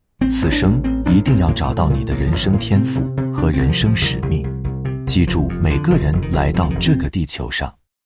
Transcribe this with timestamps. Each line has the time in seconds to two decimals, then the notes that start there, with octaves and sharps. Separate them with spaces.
0.21 A1 C4
0.42 A1
0.52 D4
0.63 A1
0.84 A1 C4
1.06 A1 D4
1.26 A1 C4
1.48 A2 A#3
1.64 A3
1.69 A2
1.79 G3
1.90 A2 A3
2.11 A1 A#3
2.27 F3
2.32 A1
2.43 D#3
2.53 A2
2.58 A#3
2.75 C3 C4
2.95 C3
3.17 C3
3.37 C2 D4
3.54 C2 C4
3.69 F3
3.80 C2
3.86 F3
4.01 C2
4.22 C2
4.44 C2
4.64 C2
4.85 C3
5.07 C2
5.27 F1 F3
5.49 F2
5.70 D3
5.91 F1 F3
6.13 F1
6.22 D#3
6.33 F1
6.54 F2 G3
6.63 F3
6.70 F1 D#3
6.86 C4